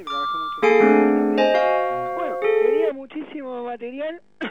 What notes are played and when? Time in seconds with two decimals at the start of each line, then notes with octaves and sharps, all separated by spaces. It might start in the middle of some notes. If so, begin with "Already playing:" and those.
0.07 D6 F6
0.62 A#3 G#4 A4 G#5 C7 D7
0.80 A3 B3 C4 D4 G#4
1.38 C5 D#5 G#5
1.54 F#4 C5 F5
2.42 G#4 A4